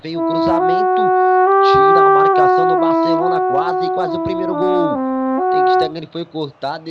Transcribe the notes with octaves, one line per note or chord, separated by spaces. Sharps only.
E4
F#4
G4
F#4
E4
F#4
F#4
E4
D4
C4
F#4